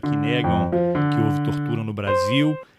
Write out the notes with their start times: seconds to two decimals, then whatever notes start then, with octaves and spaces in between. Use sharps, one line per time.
0.03 D3
0.44 F2
0.72 F3
0.95 D3
2.07 C5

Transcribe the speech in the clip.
que negam que houve tortura no Brasil.